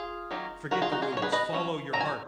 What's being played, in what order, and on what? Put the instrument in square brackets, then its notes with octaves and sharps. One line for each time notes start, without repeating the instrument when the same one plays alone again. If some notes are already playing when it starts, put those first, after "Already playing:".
Already playing: [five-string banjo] F4 G#4
D#3 F#3 A#3 C#4
F#3 C#4 F#4 A#4
F4 G#4
D#4 F#4
F4 G#4
F#3 C#4 C#5
G#4 B4
B4 D#5
F#3 C#4
F#3 C#4 A#5
G#5